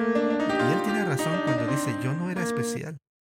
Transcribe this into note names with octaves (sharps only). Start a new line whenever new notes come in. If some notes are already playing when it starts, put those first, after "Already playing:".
Already playing: A3 A#3
D4
D4
D#4
G4
F4
G4
D#4
D4
D#4
D4
C4
A#3